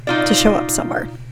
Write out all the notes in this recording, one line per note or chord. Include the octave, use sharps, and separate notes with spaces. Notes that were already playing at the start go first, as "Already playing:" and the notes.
D#4 F4 D5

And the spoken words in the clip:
to show up somewhere.